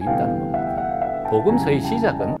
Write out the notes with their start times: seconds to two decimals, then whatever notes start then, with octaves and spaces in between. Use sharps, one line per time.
0.01 G#5
0.06 D2 C3 E3 G3 B3 F5 G5
0.54 E5 F#5
0.67 G5
0.77 E5 F#5
0.90 F5
1.01 E5 F#5
1.25 G5 A5
1.48 F2 C#3 E3 G3 G#5 A#5
1.84 G5 A5
2.20 C#5 D#5